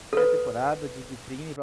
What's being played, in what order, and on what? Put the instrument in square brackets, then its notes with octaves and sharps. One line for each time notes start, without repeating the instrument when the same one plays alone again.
[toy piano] A4 B4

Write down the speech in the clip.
pré-temporada de vitrine para